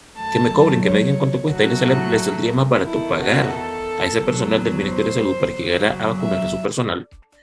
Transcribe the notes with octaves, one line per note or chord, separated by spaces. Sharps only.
F#2 D#3 F#3 A3 A5
C#5
A2 F#3 A3 F#4
E2 D#3 A3 E4
F#4
A4
E2 C#3 F#3
C5
F#2 C#3 F#3
E5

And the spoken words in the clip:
Que me cobren, que me digan cuánto cuesta. Ahí les, saldría más barato pagar a ese personal del Ministerio de Salud para que llegara a vacunar a su personal